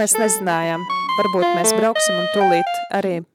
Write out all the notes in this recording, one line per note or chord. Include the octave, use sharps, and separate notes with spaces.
A4
B5
C#6
C6
F4
A3
D#5
G5
F5